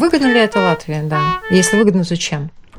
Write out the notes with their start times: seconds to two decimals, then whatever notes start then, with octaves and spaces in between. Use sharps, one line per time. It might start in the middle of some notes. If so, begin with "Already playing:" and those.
0.23 A4
0.53 A#4
1.13 F#4
1.44 A4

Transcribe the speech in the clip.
выгодно ли это Латвии, да. Если выгодно, зачем?